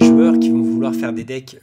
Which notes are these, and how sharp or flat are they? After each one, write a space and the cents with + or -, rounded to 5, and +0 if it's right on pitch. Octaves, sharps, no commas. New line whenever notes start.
A#3 +15 E4 -5